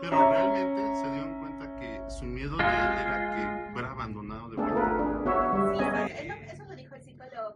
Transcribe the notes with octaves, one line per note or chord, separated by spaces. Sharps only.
C#4 E5 A#5
G#3 F4
A3 B3 C4 D4 G#4 A4
F4 A#4 B4
D4 G#4
B3 F#4 C#5 E5
G3 E5
B3 C#4 G#4 D#5 G#5